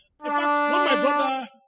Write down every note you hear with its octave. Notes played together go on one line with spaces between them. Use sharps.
D4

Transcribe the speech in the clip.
in fact, when my brother,